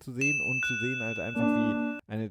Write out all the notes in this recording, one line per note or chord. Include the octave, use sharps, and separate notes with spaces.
E7
F#6
A#3 D4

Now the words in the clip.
zu sehen und zu sehen halt einfach, wie eine